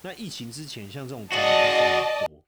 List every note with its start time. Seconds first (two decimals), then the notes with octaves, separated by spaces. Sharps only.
1.32 F#4 G#4 D5 D#5 A5